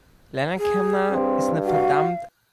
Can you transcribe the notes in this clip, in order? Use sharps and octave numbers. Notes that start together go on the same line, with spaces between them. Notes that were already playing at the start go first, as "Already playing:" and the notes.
G#4
G2 C4
F#4 F5